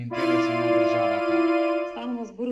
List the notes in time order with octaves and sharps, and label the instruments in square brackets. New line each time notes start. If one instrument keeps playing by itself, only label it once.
[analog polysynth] E4 F4 D5 F5 C6 D#7